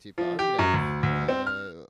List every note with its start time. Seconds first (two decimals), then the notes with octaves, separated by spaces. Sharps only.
0.18 F3
0.39 G4
0.59 F#2
0.74 D2
1.03 D2
1.28 C4
1.47 F6